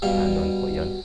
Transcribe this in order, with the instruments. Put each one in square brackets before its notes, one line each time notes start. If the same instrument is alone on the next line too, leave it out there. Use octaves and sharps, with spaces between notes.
[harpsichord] B2 G3 F5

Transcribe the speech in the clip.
Ah, doon po yon.